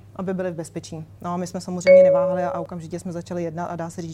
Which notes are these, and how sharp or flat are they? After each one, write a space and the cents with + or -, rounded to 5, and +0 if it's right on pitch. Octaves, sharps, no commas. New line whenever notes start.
C#5 +5